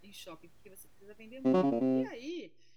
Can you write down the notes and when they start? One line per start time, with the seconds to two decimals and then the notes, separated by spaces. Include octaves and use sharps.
1.45 C3
1.54 F#3
1.63 C#3
1.72 A#2
1.80 C3